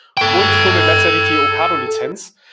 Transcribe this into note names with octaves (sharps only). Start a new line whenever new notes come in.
A4 G5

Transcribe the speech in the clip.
und hole mir gleichzeitig die Okado-Lizenz.